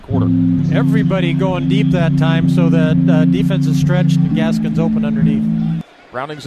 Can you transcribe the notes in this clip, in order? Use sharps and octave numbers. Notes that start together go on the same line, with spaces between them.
A2 F3 C4
D3 F3 C4
D3 F3 C4
D3 F3 C4
D3 F3 C4
D3 F3 C4
D3 F3 C4
D3 F3 C4
D3 F3 C4
E3 A3 D4
E3 A3 D4
E3 A3 D4